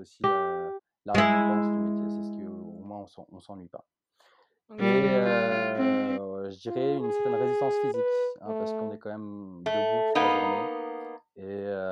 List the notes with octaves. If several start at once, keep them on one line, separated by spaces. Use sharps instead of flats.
G4
G#3 E4
G3
F4
C4
F4
G#4
B4
A3
A3
A#3 B3 D#4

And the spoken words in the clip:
aussi la, la récompense du métier. C'est ce que au moins on s'ennuie pas. Et je dirais une certaine résistance physique, hein, parce qu'on est quand même debout toute la journée. Et